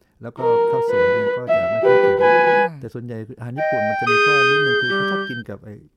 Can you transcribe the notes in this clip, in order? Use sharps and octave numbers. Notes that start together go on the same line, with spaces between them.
A#4
B4
E5
G4 B4
B4 G#5
D#5 G5
G#4 D#6 G6
G3 G4